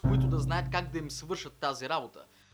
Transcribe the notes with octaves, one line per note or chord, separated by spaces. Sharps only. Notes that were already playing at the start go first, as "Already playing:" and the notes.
A1 C3 C4